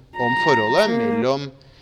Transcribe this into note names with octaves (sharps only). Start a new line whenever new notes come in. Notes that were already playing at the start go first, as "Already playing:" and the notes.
A#5
A#3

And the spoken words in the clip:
om forholdet mellom